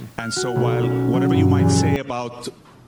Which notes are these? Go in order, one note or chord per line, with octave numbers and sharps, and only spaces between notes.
F6
F#4
B1
C#4
F#3
G2
E2
A4